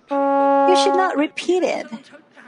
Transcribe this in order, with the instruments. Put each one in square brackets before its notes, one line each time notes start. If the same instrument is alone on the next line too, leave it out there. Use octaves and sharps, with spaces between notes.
[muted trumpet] C#4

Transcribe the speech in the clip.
You should not repeat it.